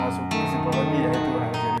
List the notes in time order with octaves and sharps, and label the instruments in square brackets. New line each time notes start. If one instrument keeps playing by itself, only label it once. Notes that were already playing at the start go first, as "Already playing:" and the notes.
Already playing: [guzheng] F#2
[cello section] D#3 [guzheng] A3
[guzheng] A3
F#4
D#4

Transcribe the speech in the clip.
masuk psikologi ya itu harus jadi